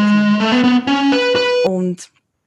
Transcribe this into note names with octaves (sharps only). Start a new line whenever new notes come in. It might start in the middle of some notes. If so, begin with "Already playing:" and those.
Already playing: G#3
A3
B3
B3
C#4
B4
B4